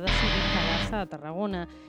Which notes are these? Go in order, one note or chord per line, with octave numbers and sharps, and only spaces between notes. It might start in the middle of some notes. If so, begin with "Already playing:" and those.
E1 G2 G#3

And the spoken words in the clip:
decidir quedar-se a Tarragona.